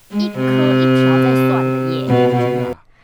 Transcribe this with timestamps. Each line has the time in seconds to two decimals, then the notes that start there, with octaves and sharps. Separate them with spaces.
0.11 G#3
0.40 C3
2.08 B2
2.36 B2